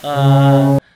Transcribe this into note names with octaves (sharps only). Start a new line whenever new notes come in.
C#3